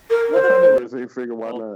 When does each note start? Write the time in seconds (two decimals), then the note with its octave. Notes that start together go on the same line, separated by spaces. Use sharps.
0.10 A#4
0.33 C5